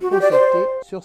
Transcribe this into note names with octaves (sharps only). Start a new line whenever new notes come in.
F#4
G4
D5
C5